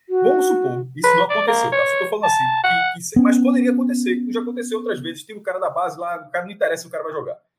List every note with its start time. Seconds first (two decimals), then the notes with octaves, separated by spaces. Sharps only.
0.09 F#4
1.04 B4
1.30 D5
1.48 A#3
1.73 C#5
2.23 A5
2.64 F#5
3.16 B3 C#4